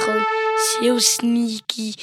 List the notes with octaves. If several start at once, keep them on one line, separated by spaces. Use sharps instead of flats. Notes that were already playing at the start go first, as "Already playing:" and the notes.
Already playing: A4